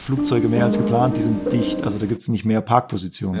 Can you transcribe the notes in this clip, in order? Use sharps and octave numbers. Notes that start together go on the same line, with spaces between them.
D4
G#3
A#3
A#3
D4
D#4
D4
D4
C4
D#4
D#4
D#4